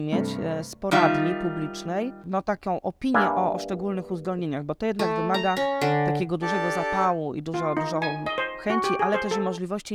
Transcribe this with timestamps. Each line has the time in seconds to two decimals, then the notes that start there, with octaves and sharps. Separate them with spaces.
0.12 G2 C3 G3 A3 C4 D4
0.91 D#3 G3 D#4 F4 E5
3.14 G2 A#3 D4 E4 G#5
4.99 A3
5.34 A#5
5.57 C#4
5.81 D3
6.42 D4 G4 A4 D5 A5
7.54 F4
7.77 D#4
8.02 G#5
8.26 D#5
8.38 C5
8.70 F#4
8.84 G4
8.99 G#4
9.14 C5
9.31 A4